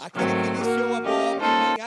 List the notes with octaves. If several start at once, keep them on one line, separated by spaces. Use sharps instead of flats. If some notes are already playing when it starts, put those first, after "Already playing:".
G#2 D#3 F#3 A3 C4
A#3 F#4 A#4
C#4 G4 D#5 F5
A#3 C#4 D#4 F4 A4 C5